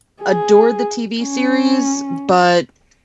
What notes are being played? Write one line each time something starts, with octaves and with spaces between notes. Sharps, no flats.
G#4
C#4